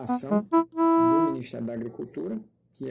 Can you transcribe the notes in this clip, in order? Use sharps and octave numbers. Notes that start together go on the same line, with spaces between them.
B3
G#3
E4
E4